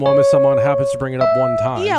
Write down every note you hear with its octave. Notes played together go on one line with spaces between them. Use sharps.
C#5
E5